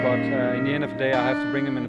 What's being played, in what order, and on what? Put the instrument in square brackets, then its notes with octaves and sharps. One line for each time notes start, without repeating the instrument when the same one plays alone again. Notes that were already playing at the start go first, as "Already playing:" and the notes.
Already playing: [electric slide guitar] A#2 G3 A#3 C#4 [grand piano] D#4
[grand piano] D4